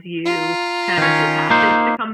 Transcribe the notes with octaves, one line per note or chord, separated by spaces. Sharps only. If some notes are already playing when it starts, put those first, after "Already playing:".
F4 A#5
D#3 C#4
A#3 D#4 C5